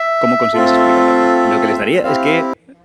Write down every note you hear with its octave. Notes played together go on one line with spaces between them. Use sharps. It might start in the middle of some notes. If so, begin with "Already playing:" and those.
Already playing: E5
A3 C4 F4 A4
C4 E4 G4 F5